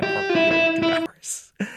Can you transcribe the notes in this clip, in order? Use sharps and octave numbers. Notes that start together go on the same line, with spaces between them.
G4
F4
E4
E4
E4